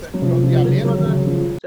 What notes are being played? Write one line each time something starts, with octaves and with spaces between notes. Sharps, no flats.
F#3
C3 F3
F3
C#3 F#3
F#3
D#3
C#3 F#3
F3